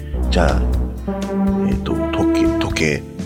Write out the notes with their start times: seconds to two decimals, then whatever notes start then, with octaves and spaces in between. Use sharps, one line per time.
0.13 B1
1.07 G3
1.90 E4